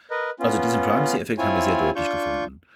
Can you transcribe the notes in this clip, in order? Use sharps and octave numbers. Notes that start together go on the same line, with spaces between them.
A#4 B4 D#5
B3 C#4 F4
C4 E4 F4 C#5 G#5
D4 F4 C#6 G6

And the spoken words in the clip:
Also diesen Primacy-Effekt haben wir sehr deutlich gefunden.